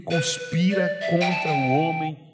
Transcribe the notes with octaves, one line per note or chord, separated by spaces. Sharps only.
B4
D5
E5
G5
A5
G5